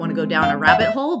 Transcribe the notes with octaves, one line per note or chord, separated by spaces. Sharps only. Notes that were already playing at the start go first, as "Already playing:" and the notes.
Already playing: E3 G#3 C4
F5 G5
E5 F#5
E5